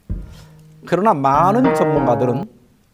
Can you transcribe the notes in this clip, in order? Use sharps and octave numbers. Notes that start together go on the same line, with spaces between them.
D#3
C#3
D#3
C#3